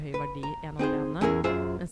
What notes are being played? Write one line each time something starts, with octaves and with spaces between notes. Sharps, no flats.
B4
A#5
C4 D#4 G#4 C5
E2 C#4 E4 G#4 A#4
F#2 F4 G#4 C5 E5